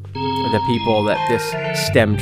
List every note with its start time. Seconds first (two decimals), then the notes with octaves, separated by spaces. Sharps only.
0.15 C#3 C4 G#4 A#5
0.74 G#3 E4
1.11 D#3 A5
1.32 A#4
1.52 D3 F3 E5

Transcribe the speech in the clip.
the people that this stemmed